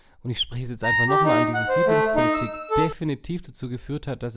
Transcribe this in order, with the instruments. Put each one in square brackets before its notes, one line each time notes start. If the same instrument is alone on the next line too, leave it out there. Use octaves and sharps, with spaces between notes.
[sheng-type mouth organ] A#5
G4
D#4
F#5
C5
A3
D#4
E6
E6
A4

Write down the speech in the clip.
und ich spreche es jetzt einfach nochmal an, diese Siedlungspolitik definitiv dazu geführt hat, dass